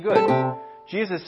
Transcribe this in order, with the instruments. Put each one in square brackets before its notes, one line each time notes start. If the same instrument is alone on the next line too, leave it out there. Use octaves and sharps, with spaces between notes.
[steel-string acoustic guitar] G3
A4
C3 G4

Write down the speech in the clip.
good. Jesus